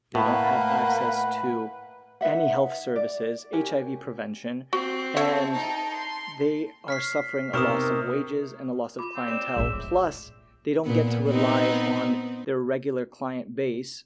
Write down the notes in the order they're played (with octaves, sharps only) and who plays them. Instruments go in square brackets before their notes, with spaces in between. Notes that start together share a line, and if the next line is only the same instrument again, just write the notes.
[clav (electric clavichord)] A2 [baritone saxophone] A#3 [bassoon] B4 [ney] F#5
[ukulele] D#4 B4 E5 F#5
D5
C#4 G4 A#4 G#5
[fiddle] C4 [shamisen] F#4
[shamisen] A4 C#5 E5 [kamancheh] A5
[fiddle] D#4 G5
C6
[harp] C#5 [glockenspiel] F6 B6 C7
[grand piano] C3 F6 E7 [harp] B3 D#4 A#4 [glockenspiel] C#6 D#6
[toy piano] F4 B5 [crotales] D6
[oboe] C4
[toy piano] C#5 D5 [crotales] E7
[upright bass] A#1 C4 [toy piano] G#4 [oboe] E5
[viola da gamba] A#2 B3
B3 C4 D#4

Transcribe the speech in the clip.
They don't have access to any health services, HIV prevention, and they are suffering a loss of wages and a loss of clientele. Plus, they don't get to rely on their regular client base.